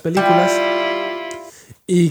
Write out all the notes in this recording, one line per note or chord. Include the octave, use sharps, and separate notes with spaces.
G3 E4 F4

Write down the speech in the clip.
películas y